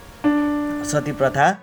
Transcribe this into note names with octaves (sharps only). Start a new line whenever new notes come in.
D4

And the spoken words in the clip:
सती प्रथा